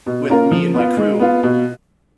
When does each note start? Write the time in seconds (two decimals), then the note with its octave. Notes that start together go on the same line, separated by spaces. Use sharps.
0.06 B2
0.30 A#3 C#4 F4 A#4
0.51 F3
0.74 B3 F4
0.97 G#3
1.19 B3 F4
1.43 B2